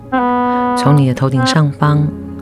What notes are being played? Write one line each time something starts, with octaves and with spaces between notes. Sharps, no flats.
C4
B3
C4